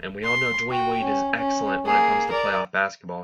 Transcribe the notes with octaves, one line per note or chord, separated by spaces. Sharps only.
C6
F#4 G5
C#4
C#4
A#3 G#4
A#4 D5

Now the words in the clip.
And we all know Dwyane Wade is excellent when it comes to playoff basketball.